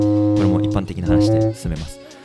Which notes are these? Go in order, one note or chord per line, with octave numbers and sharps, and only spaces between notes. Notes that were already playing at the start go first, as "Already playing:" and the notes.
Already playing: G#2
G#2
A2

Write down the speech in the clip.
れも一般的な話で進めます。